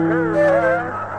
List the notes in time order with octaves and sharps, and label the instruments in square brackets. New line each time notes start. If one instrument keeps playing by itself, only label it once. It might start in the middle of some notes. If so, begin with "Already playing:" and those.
Already playing: [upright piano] E3
[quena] D5
C#5
C5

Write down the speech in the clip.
two, high.